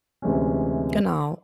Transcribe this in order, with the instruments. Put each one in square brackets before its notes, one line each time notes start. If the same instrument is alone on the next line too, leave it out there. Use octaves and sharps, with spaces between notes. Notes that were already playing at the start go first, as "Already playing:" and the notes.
[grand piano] D2 C3 E3 G#3 C#4